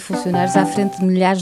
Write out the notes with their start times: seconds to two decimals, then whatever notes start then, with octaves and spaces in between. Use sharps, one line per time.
0.13 B3 D4
0.34 C3 G5
0.54 E3 G3 B3 D4
0.76 C3